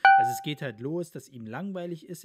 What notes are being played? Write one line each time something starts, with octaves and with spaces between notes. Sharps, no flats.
G5 F#6